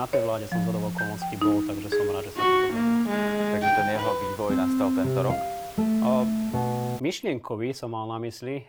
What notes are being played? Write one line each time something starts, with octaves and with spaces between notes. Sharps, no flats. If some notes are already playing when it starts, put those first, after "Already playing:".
C#5
F3
G6
G5
D#4
G#4
F#4
A#3
G#3
G5
B4
C4
C3
F5
A3
B2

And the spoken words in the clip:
Na tej vláde som za okolností bol, takže som rád, že sa to podarilo. Takže ten jeho vývoj nastal tento rok? A, myšlienkový som mal na mysli.